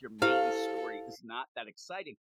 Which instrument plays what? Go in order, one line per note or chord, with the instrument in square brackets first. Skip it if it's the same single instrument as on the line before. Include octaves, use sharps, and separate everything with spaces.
[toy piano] E4 G4 C5 [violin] A4 [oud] F5